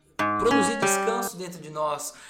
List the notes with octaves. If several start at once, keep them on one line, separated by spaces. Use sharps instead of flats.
G#2
C#4
G3